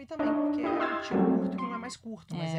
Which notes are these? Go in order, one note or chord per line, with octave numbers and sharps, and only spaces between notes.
D4 D#4 C#5 D#5
E4 G4 D#5
C6 E6 F6 G#6 A6
F#3 G3 A3 C4
C6